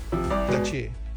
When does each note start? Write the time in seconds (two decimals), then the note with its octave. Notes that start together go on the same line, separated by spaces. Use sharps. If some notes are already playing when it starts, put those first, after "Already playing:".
0.12 C3 F3
0.30 C2 D5
0.48 B2 G#3 B3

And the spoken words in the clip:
Dar ce e?